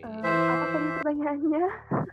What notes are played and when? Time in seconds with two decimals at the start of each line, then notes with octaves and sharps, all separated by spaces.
0.23 E3 C5 E5
0.58 E3